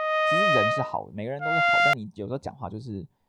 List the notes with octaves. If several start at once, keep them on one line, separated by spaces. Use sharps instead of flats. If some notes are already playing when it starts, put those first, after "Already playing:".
Already playing: D#5
F5